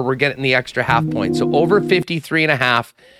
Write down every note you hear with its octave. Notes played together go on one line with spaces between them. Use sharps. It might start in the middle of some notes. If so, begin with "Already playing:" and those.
D#3
B3
F4